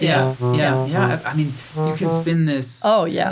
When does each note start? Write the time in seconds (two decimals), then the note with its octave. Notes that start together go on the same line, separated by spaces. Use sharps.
0.11 C3
0.38 B2
0.65 C3
0.92 B2
1.73 D#3
2.00 E3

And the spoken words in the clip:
yeah yeah yeah I, I mean you can spin this Oh, yeah.